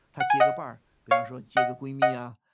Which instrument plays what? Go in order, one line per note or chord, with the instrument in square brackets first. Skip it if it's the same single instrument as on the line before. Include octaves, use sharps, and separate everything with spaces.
[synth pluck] F#5
G#5
D#5 F#5
C#5 F5
D#5 F#5
D#5 F#5